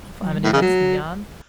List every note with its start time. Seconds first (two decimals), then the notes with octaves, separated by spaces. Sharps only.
0.44 A2
0.53 C#3
0.62 F#3